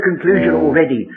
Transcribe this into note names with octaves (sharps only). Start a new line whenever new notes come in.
E2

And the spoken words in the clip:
conclusion already